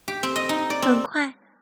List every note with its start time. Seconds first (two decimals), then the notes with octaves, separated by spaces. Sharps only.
0.08 G4
0.23 C4
0.36 D#5
0.49 D#4
0.70 D5
0.82 C4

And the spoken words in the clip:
很快，